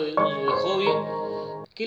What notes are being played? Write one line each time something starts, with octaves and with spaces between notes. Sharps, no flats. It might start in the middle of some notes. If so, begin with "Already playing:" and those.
D#3 G#3 C#5 C#6
C#6
C5 C6
D#3 G#3 A#4 A#5